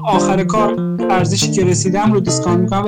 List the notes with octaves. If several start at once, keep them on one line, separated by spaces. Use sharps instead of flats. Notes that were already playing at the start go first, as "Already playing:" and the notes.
Already playing: D#3
G3 D4 F4 C5
F3
A#3 F4 A4 C5
F3
A#3 F4 A4 C5
A2 D#3
D#3 A3 D4
A2 D3
A3 D4
C3 A3
C3 D#4 A4 D#5
A#2 A3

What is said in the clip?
آخر کار ارزشی که رسیدم رو discount می‌کنم و